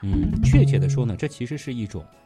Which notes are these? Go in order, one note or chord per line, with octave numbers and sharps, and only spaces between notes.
D4
G#3
A3
C3
C#3